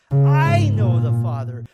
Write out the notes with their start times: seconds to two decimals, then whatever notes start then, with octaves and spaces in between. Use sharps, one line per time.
0.11 C#3
0.44 G#2
0.74 A#2